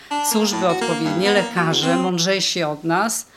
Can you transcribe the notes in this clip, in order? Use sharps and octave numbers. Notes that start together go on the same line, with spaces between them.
D4
A#3
A2
F#4
A#3
G2
B3
A#3
F#3
E2
C4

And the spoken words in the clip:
służby odpowiednie, lekarze, mądrzejsi od nas.